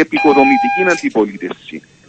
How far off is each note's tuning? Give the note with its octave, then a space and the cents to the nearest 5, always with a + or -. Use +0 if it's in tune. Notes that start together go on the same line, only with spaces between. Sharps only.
G5 +45